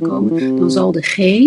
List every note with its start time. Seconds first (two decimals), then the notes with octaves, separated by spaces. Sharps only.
0.01 E3
0.11 C3
0.21 A2
0.31 E3
0.40 C3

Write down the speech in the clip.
komen, dan zal de G